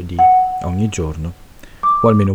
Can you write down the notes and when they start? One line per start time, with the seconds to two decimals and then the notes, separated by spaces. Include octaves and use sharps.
0.19 F#5
1.83 D6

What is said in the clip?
di ogni giorno, o almeno